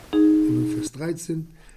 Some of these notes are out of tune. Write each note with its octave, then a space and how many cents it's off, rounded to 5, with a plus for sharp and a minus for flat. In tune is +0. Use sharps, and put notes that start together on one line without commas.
D#4 +0 G#4 +0